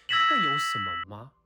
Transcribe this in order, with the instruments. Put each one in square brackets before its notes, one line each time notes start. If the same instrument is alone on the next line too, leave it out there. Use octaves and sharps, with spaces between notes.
[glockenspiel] E6 G#6 A#6 B6 E7 F#7